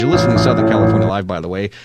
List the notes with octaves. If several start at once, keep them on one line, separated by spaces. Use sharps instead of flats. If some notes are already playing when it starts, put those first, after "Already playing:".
Already playing: F4
A1
A1
A2
A1